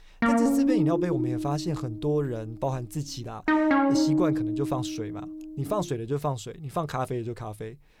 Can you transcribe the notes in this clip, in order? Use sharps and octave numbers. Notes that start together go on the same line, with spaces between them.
A#3
C#4
D#4
F4
D#4
C#4
D#4
C#4
D#4
C#4
D#4
F4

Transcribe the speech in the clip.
但这自备饮料杯，我们也发现很多人，包含自己啦，习惯可能就放水嘛。你放水的就放水，你放咖啡的就咖啡，